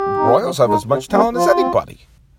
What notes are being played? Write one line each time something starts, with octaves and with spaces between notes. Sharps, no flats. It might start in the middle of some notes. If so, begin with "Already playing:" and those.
Already playing: G4
C4 D#4
F3
G#3 D#4
C3
G3 A#3 C#4
F3 F4
C4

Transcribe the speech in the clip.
Royals have as much talent as anybody.